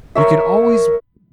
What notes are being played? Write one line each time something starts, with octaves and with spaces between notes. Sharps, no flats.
A#4 C#5 E5